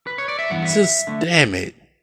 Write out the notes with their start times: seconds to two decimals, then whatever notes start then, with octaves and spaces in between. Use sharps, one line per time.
0.07 B4
0.18 C#5
0.28 D5
0.39 E5
0.50 G2 E3 B3 E4 F#5
0.64 E5
1.07 D3 A3